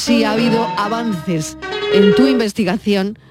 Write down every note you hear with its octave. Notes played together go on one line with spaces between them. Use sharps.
C#4
B3
D#3
F3
D#4
F#4
G#4
G#4
A#4
A#4
F#4
C#4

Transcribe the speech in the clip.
si ha habido avances en tu investigación